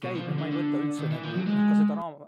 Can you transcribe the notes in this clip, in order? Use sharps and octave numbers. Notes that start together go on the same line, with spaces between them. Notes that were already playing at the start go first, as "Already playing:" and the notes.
B2
F3
D3
D3
D3
D#3
E3
F3
F#3
G#3